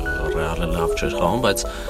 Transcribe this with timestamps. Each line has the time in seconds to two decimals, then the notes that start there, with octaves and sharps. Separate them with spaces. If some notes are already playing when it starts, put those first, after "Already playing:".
0.06 F#6
0.28 F#4
0.79 G#4